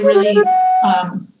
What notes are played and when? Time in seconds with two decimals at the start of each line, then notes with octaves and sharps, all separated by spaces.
0.03 C#5
0.14 G4
0.24 D#5
0.34 G#4
0.45 F#5